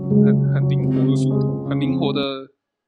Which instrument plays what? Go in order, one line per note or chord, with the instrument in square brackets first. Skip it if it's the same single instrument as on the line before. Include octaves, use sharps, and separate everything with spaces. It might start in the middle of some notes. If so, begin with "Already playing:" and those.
Already playing: [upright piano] C#2 C#3 F#3 C#4
[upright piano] C#2 [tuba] G#3
[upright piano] C#3
C#4
F#3
[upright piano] C#2 [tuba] C3
[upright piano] C#3
C4
G#3
C#2
C#3
C4
G#3